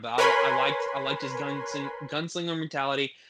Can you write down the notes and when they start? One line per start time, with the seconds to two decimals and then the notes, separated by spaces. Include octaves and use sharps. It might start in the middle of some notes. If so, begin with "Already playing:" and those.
0.18 A#4 B4 C#5 G#5 B5 C6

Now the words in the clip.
But I, I liked, I liked his gunsling, gunslinger mentality.